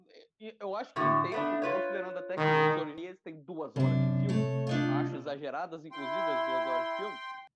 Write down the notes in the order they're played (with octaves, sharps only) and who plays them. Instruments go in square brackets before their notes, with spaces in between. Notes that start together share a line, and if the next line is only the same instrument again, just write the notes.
[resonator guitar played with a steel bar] A2 D3 F#4
A3 B3 D4
F4 B4 C#5
[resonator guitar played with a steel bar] B2 G#3 [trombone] D#3
[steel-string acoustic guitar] F#2 D4 [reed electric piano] C3
[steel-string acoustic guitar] A3 C#5
D4 D#4 F4
[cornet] E4 [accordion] G5 C6